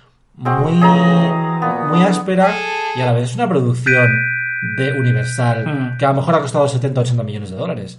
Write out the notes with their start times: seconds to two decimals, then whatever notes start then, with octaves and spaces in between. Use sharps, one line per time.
0.45 G#3 C4 F#4
0.81 C#3 E3 A3 G#4 D#5 A#5
1.62 A#2 A#3 B3
1.91 D3 E3 D4
2.42 G#4 A4 A5
3.86 F#6 G6 A6 B6 D7 D#7